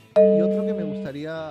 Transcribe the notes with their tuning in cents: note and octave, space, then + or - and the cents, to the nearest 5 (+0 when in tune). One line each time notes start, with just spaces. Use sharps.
G3 +0 A4 +0 D#5 +0